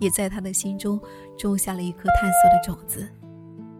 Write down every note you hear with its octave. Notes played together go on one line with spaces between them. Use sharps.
F5